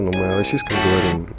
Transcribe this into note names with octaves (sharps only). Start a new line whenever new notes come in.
C2 G#5
D2 A2 G3 F#4 A4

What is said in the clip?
Ну, мы о российском говорим.